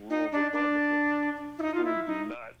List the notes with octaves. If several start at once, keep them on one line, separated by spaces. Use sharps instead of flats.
D#4
D4
D4
E4
D#4
F4
E4
D#4